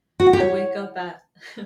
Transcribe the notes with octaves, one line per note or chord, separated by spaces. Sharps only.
F#4
F#5
G4
C#5